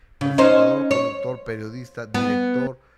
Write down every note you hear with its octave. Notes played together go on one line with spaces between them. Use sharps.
C#3
C#4 D#4 C5
C#5
B3